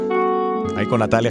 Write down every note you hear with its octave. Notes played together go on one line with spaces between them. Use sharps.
F#4
G#4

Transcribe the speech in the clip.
ahí con Natalia